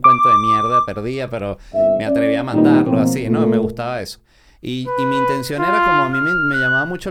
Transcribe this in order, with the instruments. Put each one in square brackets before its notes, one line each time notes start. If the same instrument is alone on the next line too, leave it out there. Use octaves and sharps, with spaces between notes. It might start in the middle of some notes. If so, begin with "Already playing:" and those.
[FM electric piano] D6
[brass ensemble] G1 C2 E5
C#4 D5
A#2 D#3 G3 B3 C4 D#4
B2 F3 F#3 A#3 C4
A#2 A3
[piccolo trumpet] B4
F4
F6
F#6